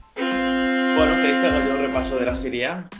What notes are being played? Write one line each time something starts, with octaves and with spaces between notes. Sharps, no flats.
C4 F4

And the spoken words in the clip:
Bueno, ¿queréis que haga yo repaso de la Serie A?